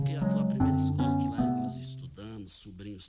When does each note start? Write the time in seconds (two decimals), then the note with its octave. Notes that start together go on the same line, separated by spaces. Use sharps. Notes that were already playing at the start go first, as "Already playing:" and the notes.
Already playing: C#3
0.21 F#3 G#3
0.60 F#2 D3 C4 D4
0.98 B3 C#4
1.38 C3 A3 B3